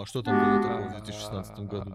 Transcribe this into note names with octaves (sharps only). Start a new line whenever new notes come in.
G#3 B3 D4 F#4 G4